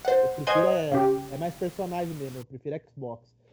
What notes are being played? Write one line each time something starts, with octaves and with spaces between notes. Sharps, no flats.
C5 F#5
C5 D#5 F#5 G#5 C6 G#6
C#3 G4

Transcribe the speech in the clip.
eu prefiro é, é mais personagem mesmo. Eu prefiro Xbox.